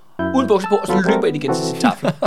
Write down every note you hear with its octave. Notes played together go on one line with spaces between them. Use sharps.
F#2 E4 G6
A5 E6
D#2 F#3 B3 F4 A4 B5
F#3 G3 A3 C4 A4 A#4
B3
E3 C4 F#4 A4